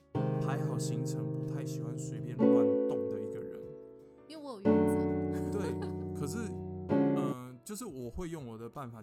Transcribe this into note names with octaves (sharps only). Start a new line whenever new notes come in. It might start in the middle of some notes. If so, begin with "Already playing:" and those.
C3 D#3 G#3
A3 C#4 F#4 B4
F#2 D#3 F#3 A3 D4
D3 F3 G#3 C#4 F#4